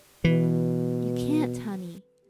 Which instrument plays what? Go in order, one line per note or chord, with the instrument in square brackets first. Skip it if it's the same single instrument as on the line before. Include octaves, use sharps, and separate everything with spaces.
[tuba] B2 [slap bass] E3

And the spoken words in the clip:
You can't, honey,